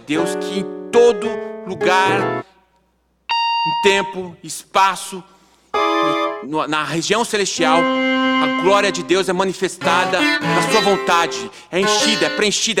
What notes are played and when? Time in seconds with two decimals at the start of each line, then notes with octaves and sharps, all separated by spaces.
0.15 F#3 D4 F#4 G#4
0.93 G#4 D#5
1.25 A3
1.81 G#3 C#4 G#4
2.06 B2 D#3 E3 A3
2.18 E4 F#4 A4 F5
3.31 A#5
5.74 E4 G#4 D5 C6 D6 D#6
7.60 C4 C5
9.81 C3 F#3
10.19 D4 E4
10.41 A2 E3 A3
10.67 C4 G4
11.82 G#3
12.00 C4 D4